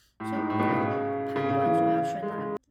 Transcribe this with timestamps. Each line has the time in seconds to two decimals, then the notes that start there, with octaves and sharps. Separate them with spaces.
0.20 A2
0.35 G#2
0.50 A2
0.60 B2
0.69 C#3
1.36 C#3
1.50 C#3
1.66 E3
2.22 G#3
2.38 C#3